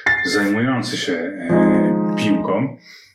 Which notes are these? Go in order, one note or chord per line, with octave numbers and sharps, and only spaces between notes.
A6 C7
F3 G#3 D#4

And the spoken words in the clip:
zajmujący się e, piłką,